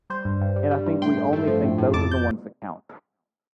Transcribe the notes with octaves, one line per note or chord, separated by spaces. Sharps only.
G3 C5
G2
G2
G3
G3
G2
A2 G5 C6
A2
A3
F3
A2
A2
F2 A5 D6
G6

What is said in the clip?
And I think we only think those are the ones that count.